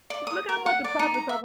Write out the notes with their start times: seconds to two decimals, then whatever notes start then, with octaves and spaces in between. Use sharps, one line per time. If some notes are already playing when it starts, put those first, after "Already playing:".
0.10 D5
0.27 D#6
0.49 A#4
0.66 F#5
0.84 D5
0.99 D#4
1.14 A#5
1.29 E5